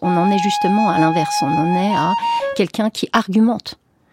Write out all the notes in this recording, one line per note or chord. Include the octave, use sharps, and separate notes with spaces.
G#5
A#5
A#5
C#5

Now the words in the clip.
On en est justement à l'inverse. On en est à quelqu'un qui argumente